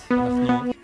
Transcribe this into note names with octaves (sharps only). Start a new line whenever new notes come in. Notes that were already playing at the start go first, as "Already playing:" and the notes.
B3
B3